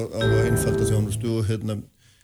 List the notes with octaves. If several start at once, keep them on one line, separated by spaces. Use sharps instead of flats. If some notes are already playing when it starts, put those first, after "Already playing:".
A1 D2 A2 E4 G4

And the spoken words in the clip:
á að einfalda þjónustu og hérna,